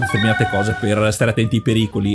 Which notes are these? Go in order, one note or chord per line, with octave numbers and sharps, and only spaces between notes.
G5
C#6
A#6
F#5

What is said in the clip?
determinate cose, per stare attenti ai pericoli.